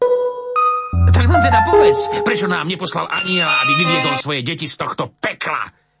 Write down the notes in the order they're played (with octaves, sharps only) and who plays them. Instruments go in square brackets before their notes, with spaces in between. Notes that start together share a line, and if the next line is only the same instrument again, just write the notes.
[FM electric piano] B4
D#6
F2
F5
A5
G#4
[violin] F6
D#5
C4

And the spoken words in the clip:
Tak nám teda povedz, prečo nám neposlal aniela, aby vyviedol svoje deti z tohto pekla.